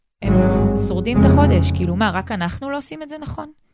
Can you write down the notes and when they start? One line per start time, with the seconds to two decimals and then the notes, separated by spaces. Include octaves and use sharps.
0.24 G#1 G2 F#3 G#3
1.14 F1 F2 C#3 F#3 G#3